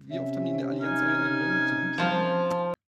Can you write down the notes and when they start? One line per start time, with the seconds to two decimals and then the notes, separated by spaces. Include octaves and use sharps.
0.11 C3 C#4 E5
0.80 D#4 G#5 F6
1.98 F3 F4 A5